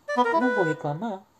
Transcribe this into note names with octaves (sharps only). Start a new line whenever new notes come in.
D5
B3
A#4
E4
B4